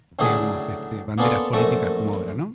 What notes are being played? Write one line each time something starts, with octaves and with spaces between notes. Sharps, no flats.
C#2 A2 D3 F#3 D4 G#4
A#3 B3 C#4 D4 F4 A4
A#1 F#2 A3 F#4 A4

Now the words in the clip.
digamos, este, banderas políticas como ahora, ¿no?